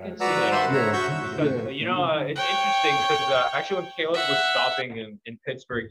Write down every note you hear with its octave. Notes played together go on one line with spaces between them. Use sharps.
F#4 B4 D5 F#5 A#5 E6
C5 E5 F#5 A5 B5 C6
C#5 E5 A#5
F#4 E5 F#5 C#6 E6 G6
C#5 G5
E5 F#5